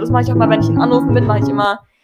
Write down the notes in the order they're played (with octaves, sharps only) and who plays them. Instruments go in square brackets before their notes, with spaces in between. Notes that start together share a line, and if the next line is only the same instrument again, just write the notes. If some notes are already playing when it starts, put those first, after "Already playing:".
Already playing: [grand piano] E3
[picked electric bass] A2
A2
[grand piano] E3
[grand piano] D#3 [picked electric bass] C#4
[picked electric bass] A2
C#4
C#4
[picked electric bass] A2 [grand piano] C#3
[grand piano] C3
[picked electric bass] A2 [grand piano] C#3
[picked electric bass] C#4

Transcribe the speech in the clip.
Das mache ich auch mal, wenn ich in Anrufen bin, mache ich immer,